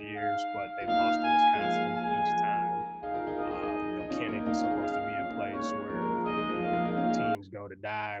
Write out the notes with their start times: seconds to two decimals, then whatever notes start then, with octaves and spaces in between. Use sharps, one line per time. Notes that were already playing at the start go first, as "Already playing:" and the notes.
Already playing: D#4 G#4
0.16 F5
0.81 F4
0.87 A#3 D#4 F5
1.23 G#5
1.55 G#3
1.59 F3 A#3 F5
1.95 F3 G#5
2.07 G#3
2.19 G#3
2.31 F3
2.43 G#3
2.55 F4 A#4
3.03 D#4 G#4 F5
3.14 F4 A#4
3.27 D#4 G#4
3.38 F4 A#4 D#5
3.51 D#4 G#4
3.62 D#4 G#4
4.00 D#4
4.10 C#4 F4
4.29 A#3 D#4
4.46 A#3 D#4 F5
4.58 C#4 F4
4.70 D#4 G#4
4.82 D#4 G#4 F5
5.18 C#4 F4
5.30 A#3 D#4
5.42 A#3 D#4
5.53 G#3 C#4 C#5
5.72 G#3
5.89 F3 A#3 A#4
6.02 G#3
6.13 F3
6.25 D#4 G#4 D#5
6.37 G#3
6.49 F3 A#3
6.61 F5
6.68 G#3
6.73 F3 A#3
6.85 A#3 D#4
6.97 C#4 F4 F5
7.09 D#4 G#4